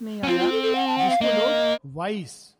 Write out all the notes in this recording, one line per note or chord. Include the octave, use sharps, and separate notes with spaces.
C#4
C4 F4
F4
A4
A4
F#5
A5
F#5
F5
A#3 D#5